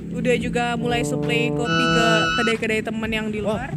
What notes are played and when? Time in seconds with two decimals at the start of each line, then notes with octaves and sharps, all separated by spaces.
0.77 D3
1.67 E3 E6 F#6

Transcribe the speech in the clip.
udah juga mulai supply kopi ke kedai-kedai teman yang di luar.